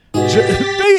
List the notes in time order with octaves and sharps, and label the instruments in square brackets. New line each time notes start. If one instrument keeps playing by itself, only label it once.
[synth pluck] G#2 [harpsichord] B2 G#4 [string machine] G4 A6 B6